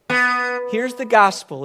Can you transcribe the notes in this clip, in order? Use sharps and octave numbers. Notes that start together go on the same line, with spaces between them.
B3